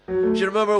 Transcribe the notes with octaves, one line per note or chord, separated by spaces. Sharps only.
F#3
A3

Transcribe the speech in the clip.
Do you remember